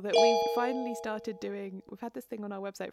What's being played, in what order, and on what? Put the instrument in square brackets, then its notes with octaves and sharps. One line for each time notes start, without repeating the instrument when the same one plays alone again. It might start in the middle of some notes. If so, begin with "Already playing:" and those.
[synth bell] A#4 E5 G#5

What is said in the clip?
that we've finally started doing. We've had this thing on our website